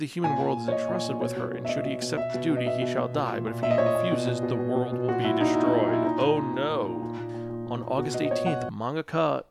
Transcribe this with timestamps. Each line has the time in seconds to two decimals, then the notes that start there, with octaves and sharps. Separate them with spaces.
0.24 A#2 G#5
0.40 A#2
0.57 A#2
0.68 C#5
0.72 A#2 D#5
0.89 A#2
1.04 A#2
1.21 B2 C#5
1.36 B2
1.53 B2
1.65 E5
1.69 B2 D#5
1.85 B2
2.02 B2
2.17 B2 E5
2.34 B2
2.50 B2
2.57 D#5
2.66 B2 E5
2.82 B2
2.98 B2
3.14 A#2
3.31 A#2
3.47 A#2
3.62 A#2 E5
3.71 D#5
3.78 A#2 C#5
3.86 D#5
3.95 A#2
4.12 B2
4.27 B2
4.43 B2
4.59 B2
4.75 B2
4.92 B2
5.08 A#2 F#4
5.24 A#2 E4
5.40 A#2 D#4
5.54 A#2 E4
5.66 D#4
5.72 A#2
5.88 A#2 E4
6.05 A#2 D#4
6.21 A#2
6.37 A#2
6.53 A#2
6.69 A#2
6.85 A#2
7.02 A#2
7.18 A#2
7.34 A#2
7.49 A#2
7.67 A#2
7.83 A#2
7.98 B2 F#4
8.14 B2 D#5
8.25 D#5
8.31 B2 C#5
8.46 B2 F#5